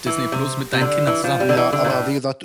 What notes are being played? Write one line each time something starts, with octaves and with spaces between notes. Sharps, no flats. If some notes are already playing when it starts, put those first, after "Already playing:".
E3
C3
C3
D3
E3
F3
G3
D3
E3
D3
A#2
A2